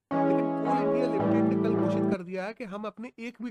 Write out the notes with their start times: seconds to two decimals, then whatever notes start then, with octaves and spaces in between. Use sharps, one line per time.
0.11 E3 G#3 C#4
0.65 E3 G#3 C#4
1.19 A2 E3 G3
1.74 A2 E3 G3